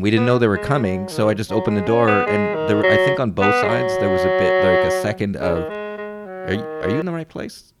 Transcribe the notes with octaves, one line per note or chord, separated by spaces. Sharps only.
B3
G#3
F#3
D#3
F#3
G#3
C#4
B3
G#3
D#3
F#3
B3
G#3
F#3
C#3
D#3
G#3
G#3
F#3
D#3
D#3